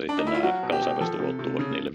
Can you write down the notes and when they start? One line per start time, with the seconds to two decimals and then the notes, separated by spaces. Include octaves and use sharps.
0.09 D4
0.18 D#4
0.27 E4
0.34 F4
0.43 F#3 F#4
0.63 B2
0.72 G4
0.82 B2
1.01 F3 A4
1.20 C3
1.39 C3
1.59 C#3